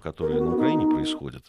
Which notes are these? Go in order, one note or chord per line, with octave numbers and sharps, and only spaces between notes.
A#4
B3
F#4
B3
D#4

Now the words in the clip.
которые на Украине происходят,